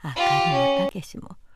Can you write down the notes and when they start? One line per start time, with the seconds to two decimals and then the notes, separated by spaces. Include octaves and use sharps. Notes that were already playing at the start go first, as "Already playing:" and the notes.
0.16 F4 G4
0.53 C#4